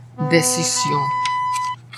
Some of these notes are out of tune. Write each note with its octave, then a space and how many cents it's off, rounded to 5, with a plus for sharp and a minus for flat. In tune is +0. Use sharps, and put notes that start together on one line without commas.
B3 +30
B5 +20